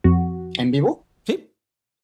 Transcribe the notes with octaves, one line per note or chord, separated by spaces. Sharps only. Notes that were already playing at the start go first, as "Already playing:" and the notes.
F2 F#4